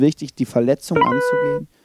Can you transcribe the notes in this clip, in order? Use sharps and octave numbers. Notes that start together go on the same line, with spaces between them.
A#4
B5
C6
B4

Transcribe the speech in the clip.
wichtig, die Verletzung anzugehen,